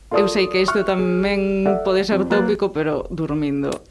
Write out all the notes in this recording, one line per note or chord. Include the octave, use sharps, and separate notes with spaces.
F4 A4 A#4 D5 A5 D#6
E5 C#6 F6 F#6
G#4
A4 D5 E5 F#5
F2
F#3 A#3 B4 F#6 A6